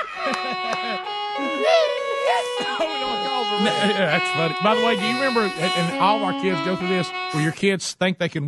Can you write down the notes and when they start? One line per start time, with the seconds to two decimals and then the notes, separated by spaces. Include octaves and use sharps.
0.15 F#4
1.05 G#4
1.36 C#5
1.67 B4
1.97 C#5
2.27 B4
2.57 G#4
2.88 G#4
4.08 F#4
4.69 B4
5.00 F#4
5.61 F#4
5.91 C#4
6.51 E4
6.82 F#4
7.12 F#4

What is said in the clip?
oh, we don't cause a No, wreck. yeah, that's funny. By the way, do you remember? And and all of our kids go through this, where your kids think they can